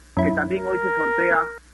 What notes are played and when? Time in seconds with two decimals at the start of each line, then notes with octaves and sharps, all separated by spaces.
0.17 F#2 E4
0.56 A#4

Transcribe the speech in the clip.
que también hoy se sortea